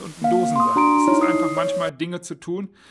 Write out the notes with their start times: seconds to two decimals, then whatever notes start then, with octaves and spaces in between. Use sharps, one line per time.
0.22 A#3 F5
0.56 C6 D#6
0.76 D4 F#4 A#5 C6 D7
1.08 D#4 E4 C#5
1.22 D#6 C7
1.57 C#5